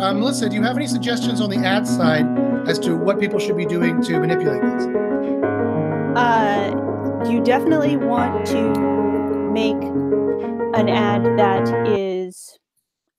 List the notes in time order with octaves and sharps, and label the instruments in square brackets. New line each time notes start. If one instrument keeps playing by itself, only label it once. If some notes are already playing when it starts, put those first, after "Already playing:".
Already playing: [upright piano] B2
C#4
B2
B2
B2
B2
B2
B2
B2
B2
B2
B2
B2
B2
B2
C#4
B3
G#3
B3
G#3
G#3
G#3
G#3
G#3
B3
B3
F#4
F#4
G#3
B3
F#4
G#3
C#4
C#4
G#2
A#3
D#3
A#3
C#4
A#3
C#4
G#2
C#4
G#2
C#4
A#3
C#4
A#3
C#3
C#3
C#4
F#2
G#3
C#4
C#3
C#4
G#3
G#3
G#3
F#2
C#4
F#2
C#3
G#3
A#4
A#3
A#4
A#2
A#3
A#2
A#4
A#4
A#2
A#3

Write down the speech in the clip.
Um, Melissa, do you have any suggestions on the ad side as to what people should be doing to manipulate this? Uh, you definitely want to make an ad that is